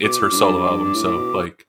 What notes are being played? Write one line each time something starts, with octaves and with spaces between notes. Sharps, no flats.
B2 D6
A2
F#2
G2
F#2
G2
A2
A2
B2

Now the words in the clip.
it's her solo album so like